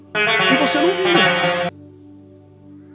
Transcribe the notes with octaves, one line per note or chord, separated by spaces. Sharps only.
G#3
A3
F#3
F3
G3
F#3
F3
F3